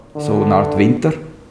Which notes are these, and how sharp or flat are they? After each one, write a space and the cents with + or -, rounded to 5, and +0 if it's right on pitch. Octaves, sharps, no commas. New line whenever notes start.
D3 +10